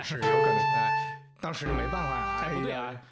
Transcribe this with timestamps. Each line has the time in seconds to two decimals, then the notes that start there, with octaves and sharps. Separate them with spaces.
0.22 C#3 A4 A5
1.66 A#1 G4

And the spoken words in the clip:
是有可能哎。当时就没办法呀，哎，不对啊呀！